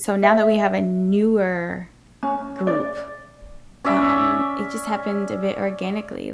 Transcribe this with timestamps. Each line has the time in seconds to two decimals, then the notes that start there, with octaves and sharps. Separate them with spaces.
0.23 E5
2.23 C#4
2.67 D5
3.84 C#4 D5 E5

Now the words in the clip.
so now that we have a newer group, um, it just happened a bit organically.